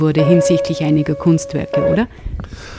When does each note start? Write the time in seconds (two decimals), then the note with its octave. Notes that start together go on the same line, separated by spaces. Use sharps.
0.18 C#5
1.73 C#5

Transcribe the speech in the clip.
wurde hinsichtlich einiger Kunstwerke, oder?